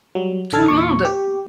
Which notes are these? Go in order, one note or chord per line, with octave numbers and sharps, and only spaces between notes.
F#3 G3
A1 D3 A4 F6 G#6 A6
E2 A#2 C#6
G4